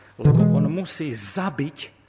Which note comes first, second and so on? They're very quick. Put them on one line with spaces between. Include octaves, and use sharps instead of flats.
D3 B2 E3 G#3